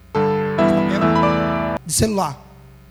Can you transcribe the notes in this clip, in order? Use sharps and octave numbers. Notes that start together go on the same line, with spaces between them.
G2 D3 G3 A4 A5
G2 E3 G3 B3 E4 E5
E2 E3 A3 E5 E6
B5
D5 D6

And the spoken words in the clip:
de papel, de celular,